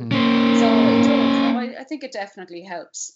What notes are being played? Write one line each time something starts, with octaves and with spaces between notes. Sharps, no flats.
A#3 C#4 C5